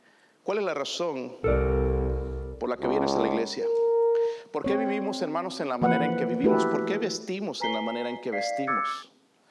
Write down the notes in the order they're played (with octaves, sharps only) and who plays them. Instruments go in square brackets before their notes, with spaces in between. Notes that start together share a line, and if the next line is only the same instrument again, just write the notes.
[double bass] C2 [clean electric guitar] A4 A#4 D5
[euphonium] C#2
A#4
[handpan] C4 C#5
E3 F3 A#3 B4 F#5
A3 E4 F#4 G4 A4 B4
[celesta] B4 G#5 A#5 B6 C7 G7
D5 F5 B6 C7
D6 E6 F#6 G#6 A6 C#7